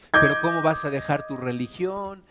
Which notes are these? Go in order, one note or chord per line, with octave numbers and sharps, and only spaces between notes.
D#5 D6 G6 G#6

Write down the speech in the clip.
pero cómo vas a dejar tu religión,